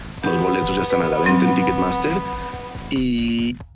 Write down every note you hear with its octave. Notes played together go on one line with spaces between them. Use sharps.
B3 G4
B4
F#3 C4